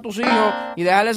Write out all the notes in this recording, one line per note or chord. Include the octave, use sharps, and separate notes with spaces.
A#3 C4 D4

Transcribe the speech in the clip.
tus hijos y dejarles